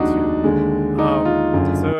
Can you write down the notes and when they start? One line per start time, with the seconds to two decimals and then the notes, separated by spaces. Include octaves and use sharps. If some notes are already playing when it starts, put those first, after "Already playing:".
Already playing: F1 D#2 D#3 G#3 D4 D#4 F#4
0.44 D#2 D3 G#3
0.99 D#4
1.25 F4
1.54 F#1 F#2 D3